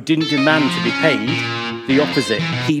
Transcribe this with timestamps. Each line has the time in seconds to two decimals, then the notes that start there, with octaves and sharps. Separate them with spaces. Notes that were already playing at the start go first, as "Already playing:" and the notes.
0.21 A4
0.38 D#5
0.50 C3
0.66 F3
0.86 C#4
1.28 A#2
1.89 F2
2.12 C5
2.39 E3
2.52 B2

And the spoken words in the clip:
didn't demand to be paid. The opposite, he